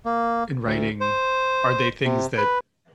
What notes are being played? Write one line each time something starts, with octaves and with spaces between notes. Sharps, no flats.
A#3
D2
C5
C3
B4